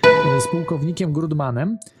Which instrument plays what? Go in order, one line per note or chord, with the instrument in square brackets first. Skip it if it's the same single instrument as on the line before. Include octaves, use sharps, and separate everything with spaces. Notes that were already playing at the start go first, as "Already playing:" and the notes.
[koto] B4